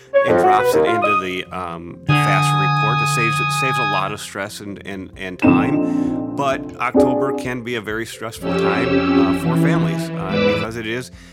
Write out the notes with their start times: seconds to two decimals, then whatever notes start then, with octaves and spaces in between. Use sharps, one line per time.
0.14 C#5
0.28 F2
0.43 F#4
0.58 B4
0.73 D#2
0.87 F4
1.02 D#6
2.09 D3 G#5 D#6
5.42 A#1 D3 C4 D#4 E7
6.94 C4 D4 F#4 G#4 D5
8.39 F2 C#4 G4 E6
9.38 E3
10.27 E2 G#2 B4 D6 E6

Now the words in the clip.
and drops it into the um, the FAFSA report. It saves it saves a lot of stress and, and, and time. But October can be a very stressful time uh, for families uh, because it is